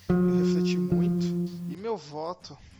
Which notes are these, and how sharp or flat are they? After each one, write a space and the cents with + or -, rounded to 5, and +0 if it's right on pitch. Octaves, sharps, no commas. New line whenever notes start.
F3 +45
F3 +0